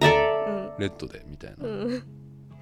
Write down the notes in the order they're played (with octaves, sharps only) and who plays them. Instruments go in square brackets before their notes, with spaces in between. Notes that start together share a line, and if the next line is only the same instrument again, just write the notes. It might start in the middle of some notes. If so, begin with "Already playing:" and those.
[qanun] A4 D5 E5 A#5